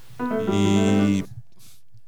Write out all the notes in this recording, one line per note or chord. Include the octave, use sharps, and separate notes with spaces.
B3
A3
G3
G3
A3
C4
D4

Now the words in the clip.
И